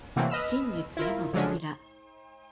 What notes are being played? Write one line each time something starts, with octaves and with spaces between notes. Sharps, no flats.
C3 E3 F#3 A3 A#3 C4
B4 D#5 B5 E6 F6
E4 F4 A#4
D3 F3 F#3 G#3 C#4 D4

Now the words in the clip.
真実への扉